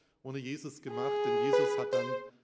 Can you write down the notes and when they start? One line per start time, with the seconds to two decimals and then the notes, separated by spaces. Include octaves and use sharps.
0.91 G#4
1.53 B4
1.93 C5